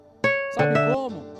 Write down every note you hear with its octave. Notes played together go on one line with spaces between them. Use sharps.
C#5
D3
E5